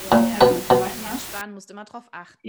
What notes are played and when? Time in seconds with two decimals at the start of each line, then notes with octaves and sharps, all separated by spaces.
0.12 A#2
0.41 B2 B4
0.70 B2